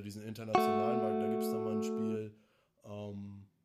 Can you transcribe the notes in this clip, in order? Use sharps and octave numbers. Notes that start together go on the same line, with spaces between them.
A3 F#4